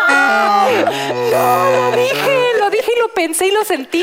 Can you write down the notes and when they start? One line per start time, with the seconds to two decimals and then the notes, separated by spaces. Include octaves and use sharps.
0.08 C#4
0.29 A3
0.49 G#3
0.70 A2
0.90 C#3
1.10 B2
1.31 B2
2.13 D3